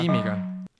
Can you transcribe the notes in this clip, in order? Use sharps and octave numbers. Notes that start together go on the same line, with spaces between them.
F#3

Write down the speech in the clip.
tiimiga,